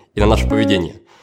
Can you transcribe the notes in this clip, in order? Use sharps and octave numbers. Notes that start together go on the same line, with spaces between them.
B1
C#4